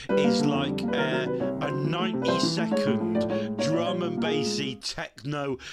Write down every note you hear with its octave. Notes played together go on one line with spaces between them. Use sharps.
G3 B4
A#3
D3
F2
G3
A#3
B4
D#3 A#4
F#3 A#4
C3 B4
C2 C#5
D#3
C5
F#3
E3
A3
C3
B4
C2 C5
E3
A3
G#3 C#5
A2
F3
A2 D5
G#3 C#5
A2
A#3 C#5
A#2 D5
G3 C#5
A#2
A#3
G#4
A#2
G#3